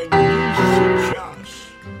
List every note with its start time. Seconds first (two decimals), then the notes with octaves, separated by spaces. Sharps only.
0.12 E2 G4
0.57 B2 F#3
0.71 G4